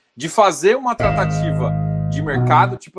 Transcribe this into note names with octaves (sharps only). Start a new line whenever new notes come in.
G#1 G#2 D#5 F5 E7
B1 B2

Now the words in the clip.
de fazer uma tratativa de mercado, tipo